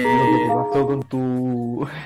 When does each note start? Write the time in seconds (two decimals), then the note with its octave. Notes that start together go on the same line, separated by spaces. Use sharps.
0.05 G#4 A#5
0.27 D#4
0.49 G#4 F5
0.72 G#4 F5